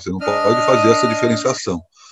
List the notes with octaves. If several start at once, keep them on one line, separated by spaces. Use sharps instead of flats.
D4 D#5 D#6 F6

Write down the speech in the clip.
Você não pode fazer essa diferenciação